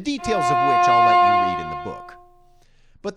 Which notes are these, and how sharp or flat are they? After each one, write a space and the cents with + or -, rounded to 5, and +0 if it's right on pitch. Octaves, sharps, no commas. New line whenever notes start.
F4 +25